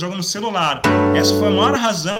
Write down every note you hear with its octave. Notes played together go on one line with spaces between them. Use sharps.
G2 F#3 A3 B4 B5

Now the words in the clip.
jogam no celular. Essa foi a maior razão